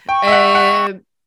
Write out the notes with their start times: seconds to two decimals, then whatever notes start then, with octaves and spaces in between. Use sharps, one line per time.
0.09 G5 C#6
0.27 E5
0.32 F#5
0.55 F#5